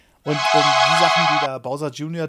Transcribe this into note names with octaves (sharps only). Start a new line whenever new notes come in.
E5 F#5 G#5 C6 C#6 D#6